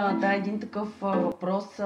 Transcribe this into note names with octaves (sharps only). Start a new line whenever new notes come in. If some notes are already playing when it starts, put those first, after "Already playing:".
A3 C4 E4
G#3 C4 E4 A4 C5